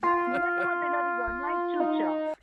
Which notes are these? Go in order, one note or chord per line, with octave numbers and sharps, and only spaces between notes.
F4
D#4